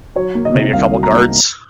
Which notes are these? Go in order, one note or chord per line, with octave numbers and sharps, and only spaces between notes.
F#3 C#5
A#3
D#5
C3
C2 F5
F#3
A#5
A#3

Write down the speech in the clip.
maybe a couple guards.